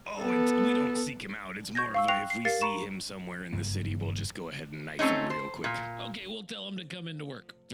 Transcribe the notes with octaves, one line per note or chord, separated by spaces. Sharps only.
B3 A4
C#6 G6 G#6 A#6
F5 C#6 E6
G5 C#6 F#6 A#6 C7 F7
C7
G4 A#4 F5 A6 C7 C#7
A#5 B5 C#6 E7
F#1 G2 A#3
A3 C4 C#4 D#4
C5
A#2